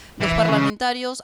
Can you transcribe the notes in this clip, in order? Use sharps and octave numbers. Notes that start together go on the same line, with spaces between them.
E3
C#3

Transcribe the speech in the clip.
los parlamentarios